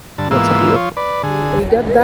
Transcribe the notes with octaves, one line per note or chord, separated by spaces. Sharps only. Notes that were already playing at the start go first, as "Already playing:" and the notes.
G2 D3 A5
G#2 E3 A#3 B3 F4 E6
F3 F4 C#5
B4 D5
D3 G#4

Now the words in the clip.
לא צריך להיות פה.